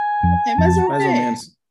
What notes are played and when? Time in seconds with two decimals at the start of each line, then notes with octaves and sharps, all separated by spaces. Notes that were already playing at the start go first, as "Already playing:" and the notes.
Already playing: G#5
0.23 F2 F3
0.58 F2 F3 A5
0.87 A#5
0.93 A5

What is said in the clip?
É mais ou, mais menos.